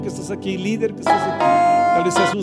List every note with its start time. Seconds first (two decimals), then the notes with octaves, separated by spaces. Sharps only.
1.06 E4 E5 G#5
1.40 D#4 F4
2.16 B3 F4 F5 B5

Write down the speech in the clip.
que estás aquí, líder que estás aquí. Tal vez seas un